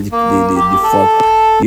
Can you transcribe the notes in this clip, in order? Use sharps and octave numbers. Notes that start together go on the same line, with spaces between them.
A#3
G4
A4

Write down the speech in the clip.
de, de, de, foco. E